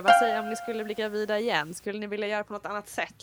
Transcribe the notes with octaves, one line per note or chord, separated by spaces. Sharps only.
F5 G5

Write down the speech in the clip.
Vad säger om ni skulle bli gravida igen? Skulle ni vilja göra på något annat sätt?